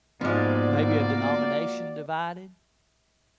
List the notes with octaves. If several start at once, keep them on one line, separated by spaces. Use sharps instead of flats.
G#2 F3 G#3 A#3 B3 F#4 D5 F6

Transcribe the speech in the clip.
maybe a denomination divided,